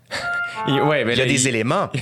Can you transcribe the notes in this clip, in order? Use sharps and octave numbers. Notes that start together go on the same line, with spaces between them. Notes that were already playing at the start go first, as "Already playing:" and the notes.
F5
A3
G#4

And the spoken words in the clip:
Il, ouais, ben il y a là, des il- éléments.